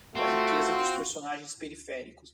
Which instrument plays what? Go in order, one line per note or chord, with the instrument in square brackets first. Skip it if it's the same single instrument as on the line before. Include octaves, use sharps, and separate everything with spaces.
[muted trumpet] A3 [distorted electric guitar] C4 [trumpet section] F4 F#4